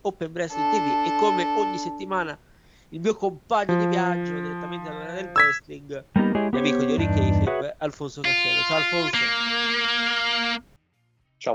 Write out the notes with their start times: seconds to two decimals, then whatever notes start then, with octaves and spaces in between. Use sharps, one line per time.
0.51 D4 A4
3.69 F3
5.36 E6 G#6 B6
6.16 G3 A#3 B3 D#4 G4
6.35 G#3 E4 G4 G#4 C#5 D#5
6.53 B3 G4 C5 C#5
6.97 E2 G2 D4 D#4
7.47 F#4 G#4 B4 C#5 E5 F#5
8.25 F4
9.14 A#3